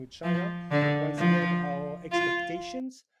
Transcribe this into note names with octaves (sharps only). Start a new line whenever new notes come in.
F3
D3
F3
F4